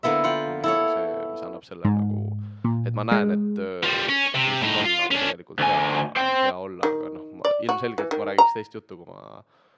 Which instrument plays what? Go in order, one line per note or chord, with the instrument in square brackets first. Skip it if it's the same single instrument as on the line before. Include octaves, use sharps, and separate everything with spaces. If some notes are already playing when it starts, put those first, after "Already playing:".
[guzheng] D3 A#3 B3 E4 E5
F4 F#5 G5
E4 A4 C#5
[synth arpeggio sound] G#2
A#2
G#3
[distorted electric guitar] F3 G3
C#4
C3
A2 D#4
F4
C#4 D4
[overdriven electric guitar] D2 G#5
C5 G5
[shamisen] D#3
D5
F#4
E3
D#3
A#5